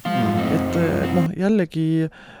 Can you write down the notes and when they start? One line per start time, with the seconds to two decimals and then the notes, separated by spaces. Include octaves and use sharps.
0.05 F3 F4
0.22 F#2
0.38 C4 D#4
0.55 F#2
0.70 F3
0.87 F#2
1.03 C4